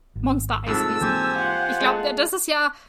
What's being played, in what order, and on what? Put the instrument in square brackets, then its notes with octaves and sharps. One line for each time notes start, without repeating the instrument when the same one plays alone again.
[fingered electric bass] G#1
[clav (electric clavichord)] C2 F2 G#2 [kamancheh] A4 E6
[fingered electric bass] E3 A#3 C4 [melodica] G4 C5 G#5
[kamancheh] F4 F#5
[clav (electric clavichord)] G#3 A4